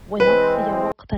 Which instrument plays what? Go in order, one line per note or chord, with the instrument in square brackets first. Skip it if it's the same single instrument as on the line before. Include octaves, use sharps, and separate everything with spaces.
[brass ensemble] E3 G#3 C4 [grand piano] B4